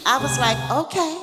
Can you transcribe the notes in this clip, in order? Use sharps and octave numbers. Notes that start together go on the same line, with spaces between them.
D1 C2 A2 C3 G#5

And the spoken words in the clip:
I was like, okay.